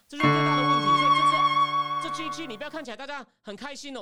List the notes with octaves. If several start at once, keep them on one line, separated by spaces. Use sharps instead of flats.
D3 C#6 C7